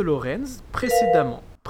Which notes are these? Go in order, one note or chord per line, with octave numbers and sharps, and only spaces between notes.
A#4 B4 F5